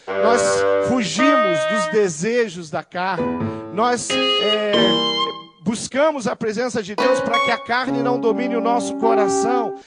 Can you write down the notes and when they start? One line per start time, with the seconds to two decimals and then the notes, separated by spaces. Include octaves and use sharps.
0.08 G2
1.19 D#4
3.17 E2 B4
3.40 A2
4.10 C4 G#4
4.74 E3 G3 A#3 C6
6.98 C4 C#4 B4
7.34 C#6
7.87 C#3 C#4
8.28 G3
9.03 G4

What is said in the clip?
Nós fugimos dos desejos da carne nós é, buscamos a presença de Deus para que a carne não domine o nosso coração.